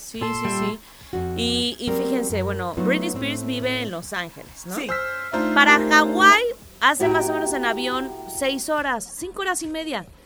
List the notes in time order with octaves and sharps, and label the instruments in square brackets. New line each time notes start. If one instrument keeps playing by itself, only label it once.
[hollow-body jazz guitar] A#2 A4 [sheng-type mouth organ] C6 E6
[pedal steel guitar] G3 E5
[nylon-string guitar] F2 F#4
F#3 G3 C4 A#4
F#2 A#4
F#3 A3 B3 D#4 F4
A2 A3 C4
[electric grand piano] C5 E6 B6 [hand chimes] G#5 F6
[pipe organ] A3 D#4 [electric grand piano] D4 F4 C5 [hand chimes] F6
[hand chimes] G4 A#4 G#5
[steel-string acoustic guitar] A2 E4 F#4 G4 G5 A#5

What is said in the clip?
Sí, sí, sí, sí. Y, y fíjense, bueno, Britney Spears vive en Los Ángeles, ¿no? Sí. Para Hawái hace más o menos en avión seis horas, cinco horas y media.